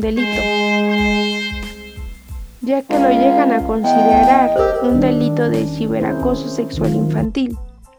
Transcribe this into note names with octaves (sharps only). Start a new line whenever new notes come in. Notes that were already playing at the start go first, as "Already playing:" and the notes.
G#3 C5
C5
C#2 F5
E2 D#5 G5
D#5
G4 A#4 C5
D#3 G3 D4
C#4
C4 C#4 E4 G#4 A#4 C5
D#3 F#3 F4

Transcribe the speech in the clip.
delito ya que lo llegan a considerar un delito de ciberacoso sexual infantil,